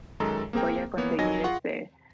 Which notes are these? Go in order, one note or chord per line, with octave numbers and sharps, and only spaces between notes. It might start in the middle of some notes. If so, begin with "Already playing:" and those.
F#2 D#3 G#3 A4 A#5
A#3 C4 G#4 A#4 G5
E3 A#3 B3 C#5
F2 F#3 D#5 G#5 A#6
F4 G#4 F5 F#5 C6 C#6